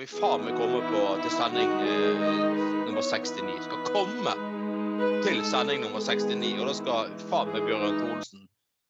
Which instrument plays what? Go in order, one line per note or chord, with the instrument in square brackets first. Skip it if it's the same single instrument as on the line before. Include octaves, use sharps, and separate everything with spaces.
[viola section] E3 B3 D#4 G#4
F#4
E4
E4
D#3 G#3 D#4 F#4
G#4
D#5
B4
E3 B3 D#4 C#5
B4
G#3 D#4
B4
A4
D#3 G#3 B3 A4
G#4
F#4
E4
E3 G#3 D#4
G#4
D#4